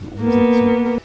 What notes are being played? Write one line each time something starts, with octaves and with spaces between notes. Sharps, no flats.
A#3 B3